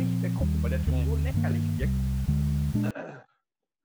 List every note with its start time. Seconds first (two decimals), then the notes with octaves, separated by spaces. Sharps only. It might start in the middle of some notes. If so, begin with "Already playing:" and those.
Already playing: A#2 F3 C4
0.40 D#2 D#3 G3
0.86 D#2 D3 G3 C4
1.34 G2 D#3 A#3
1.81 C2 C3 G3
2.27 D2 D3 G#3
2.74 A#2 G#3 D4